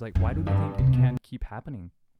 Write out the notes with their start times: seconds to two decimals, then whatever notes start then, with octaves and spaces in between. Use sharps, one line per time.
0.15 F#2
0.47 G2
0.78 C3
0.93 B2